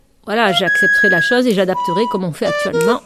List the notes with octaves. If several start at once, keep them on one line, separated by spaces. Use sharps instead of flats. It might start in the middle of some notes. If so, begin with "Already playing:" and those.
F5
G#6
B5
D5
A#4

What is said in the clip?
voilà, j'accepterai la chose et j'adapterai comme on fait actuellement.